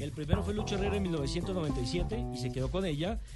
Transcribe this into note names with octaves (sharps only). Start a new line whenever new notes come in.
E2
E1
E2
E3
G2
C4
C#2
B2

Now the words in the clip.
El primero fue Lucho Herrera en 1997 y se quedó con ella.